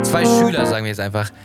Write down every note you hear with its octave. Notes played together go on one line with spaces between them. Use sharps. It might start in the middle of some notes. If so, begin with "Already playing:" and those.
Already playing: A#2 G3 C4
A#3
F3 A#3 D#4